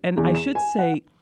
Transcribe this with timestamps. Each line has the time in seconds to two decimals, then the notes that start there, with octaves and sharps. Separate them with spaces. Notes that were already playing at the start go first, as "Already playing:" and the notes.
0.17 E2
0.35 E7
0.55 G#5
0.79 F#5